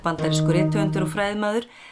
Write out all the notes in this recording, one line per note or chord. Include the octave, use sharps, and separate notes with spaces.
D#3 D#4